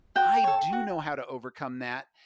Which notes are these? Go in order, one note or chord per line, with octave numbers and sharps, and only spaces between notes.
F#4 G5
A4 C#5
F#4